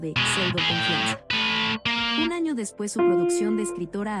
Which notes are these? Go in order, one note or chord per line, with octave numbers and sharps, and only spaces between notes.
B2 G#3
E3 G#4
A2 G5
A3 B4
A#3
F4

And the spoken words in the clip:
de pseudo confianza. Un año después su producción de escritora